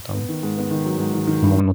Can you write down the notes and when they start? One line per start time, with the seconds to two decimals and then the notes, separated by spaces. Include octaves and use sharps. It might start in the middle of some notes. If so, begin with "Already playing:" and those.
0.14 B3
0.29 D#3
0.43 G#2
0.57 B3
0.70 D#3
0.85 F#3
0.98 G#2
1.13 D#3
1.27 D#3